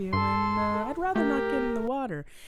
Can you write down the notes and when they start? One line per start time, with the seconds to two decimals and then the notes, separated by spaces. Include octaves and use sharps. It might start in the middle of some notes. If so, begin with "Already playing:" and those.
0.13 G2 A4 C6
1.16 A3 G4 A#4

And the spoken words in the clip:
you, and uh, I'd rather not get in the water.